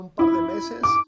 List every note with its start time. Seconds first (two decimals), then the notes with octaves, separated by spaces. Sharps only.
0.19 E4
0.83 D6